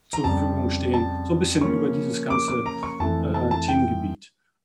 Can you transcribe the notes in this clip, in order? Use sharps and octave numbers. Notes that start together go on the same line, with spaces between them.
A#5
F2 C#3 G3 A5
A5
C#3 F3 A#3 C#4 C#6
D6
D6
A#5
C#6
F2 E3 A3 A5
A5
A5
G5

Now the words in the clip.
zur Verfügung stehen, so ein bisschen über dieses ganze äh, Themengebiet.